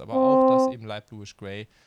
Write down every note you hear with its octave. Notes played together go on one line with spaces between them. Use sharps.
C4